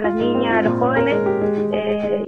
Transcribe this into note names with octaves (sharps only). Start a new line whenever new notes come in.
F4
G#2
C4
F4
A#2
C#4
A#4
G#3
G4
G#3
G#3
G#4
G#4
G#3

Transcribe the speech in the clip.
las niñas, a los jóvenes, eh,